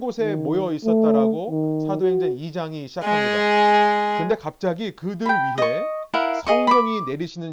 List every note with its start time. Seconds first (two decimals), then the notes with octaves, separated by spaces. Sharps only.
0.21 D#3
0.84 A3
1.50 D#3
2.01 F#4
3.03 G#3 G#4
5.26 G5 B5
5.58 D#5 C#6
6.14 E4 A#4 F5 F#5
6.47 G#4 D#5 C#6
6.67 B5 C6 D6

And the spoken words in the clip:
곳에 모여 있었다라고 사도행전 2장이 시작합니다. 근데 갑자기 그들 위해 성령이 내리시는